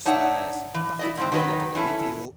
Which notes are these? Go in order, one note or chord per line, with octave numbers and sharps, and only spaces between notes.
D4 D#4 C#5 E5 F#5
E3
E4 D5 D#5
G#2 D3 C4
D#3 F#3 D#4 G#4 B4
E3 C#4 E4 A4